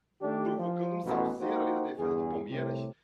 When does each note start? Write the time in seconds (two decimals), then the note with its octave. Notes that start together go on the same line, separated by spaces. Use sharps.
0.22 D#3 A3 D4 G4
0.58 F3
1.05 A1 F2 B2
1.40 A#3 D#4 F#4 G4 C5
1.98 E2 G2 G#4
2.50 C2 A2 C3